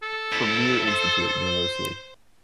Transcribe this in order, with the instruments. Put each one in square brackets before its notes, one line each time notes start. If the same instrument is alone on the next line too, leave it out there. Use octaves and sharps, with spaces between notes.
[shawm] A4
[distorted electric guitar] F2 E4
C5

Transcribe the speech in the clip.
premier institute university,